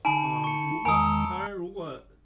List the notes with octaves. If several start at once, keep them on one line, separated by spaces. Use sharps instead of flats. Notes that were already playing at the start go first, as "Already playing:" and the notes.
D3 D#4 G#5 A5 B5
C#6 C#7
E2 D#3 G#3 G#5 A#5 D#6 E6